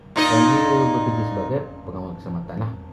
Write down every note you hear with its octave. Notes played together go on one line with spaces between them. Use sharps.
A#2 D#4 D#5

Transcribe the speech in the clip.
Dan dia bekerja sebagai pengawal keselamatan lah.